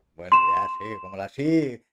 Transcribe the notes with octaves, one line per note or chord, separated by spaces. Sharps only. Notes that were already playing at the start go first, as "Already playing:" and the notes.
C6 E7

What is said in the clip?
Bueno, ya sí, como la sí.